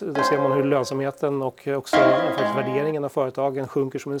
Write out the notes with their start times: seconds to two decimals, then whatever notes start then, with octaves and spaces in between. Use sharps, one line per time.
0.15 C#4 C5
1.93 C4 E4 C#5 D#5 F5
2.38 G#3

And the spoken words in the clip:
Där ser man hur lönsamheten och också eh, faktiskt värderingen av företagen sjunker som en